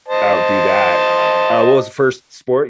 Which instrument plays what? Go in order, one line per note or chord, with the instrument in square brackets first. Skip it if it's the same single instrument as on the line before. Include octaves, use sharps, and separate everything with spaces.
[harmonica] C5 D#5 A5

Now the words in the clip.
outdo that. Uh, what was the first sport